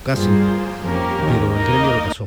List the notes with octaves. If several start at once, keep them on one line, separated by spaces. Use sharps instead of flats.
G2 F3 G3 A#3 F4 G#4 C5
F2 F3 A#3 C#4 G4 A#4
D#2 D#3
A#3 D#4 A#4 D#5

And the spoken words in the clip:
casi, pero el gremio lo pasó